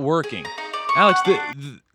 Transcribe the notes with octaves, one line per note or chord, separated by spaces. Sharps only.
G#4
A#5
D#4
D5
C#6
F#5
D4